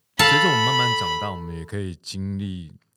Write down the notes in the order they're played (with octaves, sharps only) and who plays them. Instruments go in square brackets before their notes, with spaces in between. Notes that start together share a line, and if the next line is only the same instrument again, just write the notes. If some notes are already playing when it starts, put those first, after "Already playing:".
[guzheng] A4 F5 A5 [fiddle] B5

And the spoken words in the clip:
随着我们慢慢长大，我们也可以经历